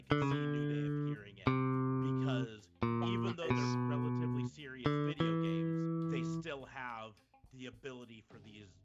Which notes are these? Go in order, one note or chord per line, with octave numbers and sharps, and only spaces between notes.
D3
C#3
D3
C3
A#2
B2
D3
E3